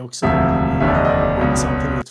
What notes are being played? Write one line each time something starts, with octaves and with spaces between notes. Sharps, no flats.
E1 D2 C3 F3 E5
F1 D#2 D3 E5
D5
D#5
D#5
D5
C#2 B2 F#3